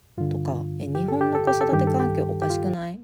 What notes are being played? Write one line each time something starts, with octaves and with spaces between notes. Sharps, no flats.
G2 D3 F4
G4
A4
G4
A4
G4
A4
G2 D#3 G4
A4
G4
G4
F4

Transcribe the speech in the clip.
とかえ日本の子育て環境おかしくない？